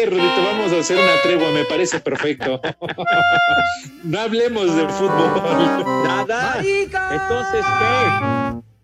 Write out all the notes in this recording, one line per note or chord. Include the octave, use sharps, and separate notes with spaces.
C4 A#4
E4
C#5 F5
B4
F5
G3
D#2 G#2 D3 F#4 B4
C#4 D#4 A#4
C3 C4 B5
G#2 G5 D6
A#2 C#4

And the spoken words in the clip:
Rudito, vamos a hacer una tregua, me parece perfecto. no hablemos de fútbol. Nada. Entonces, ¿qué?